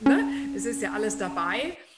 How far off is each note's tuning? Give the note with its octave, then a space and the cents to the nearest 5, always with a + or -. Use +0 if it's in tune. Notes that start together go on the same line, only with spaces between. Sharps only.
C#4 +10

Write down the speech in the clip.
ne, es ist ja alles dabei